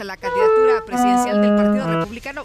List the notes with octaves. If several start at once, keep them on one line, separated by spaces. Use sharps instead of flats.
B4
A4
B3
G#3
E3